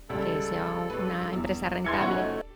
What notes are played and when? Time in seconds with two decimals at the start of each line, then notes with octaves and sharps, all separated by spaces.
0.10 C#2 G3 A4
0.90 G2 B4
1.32 E2
1.84 E3 C6 G#6 C#7
1.99 F2 C#4 D#4 F#4 F#5
2.17 A3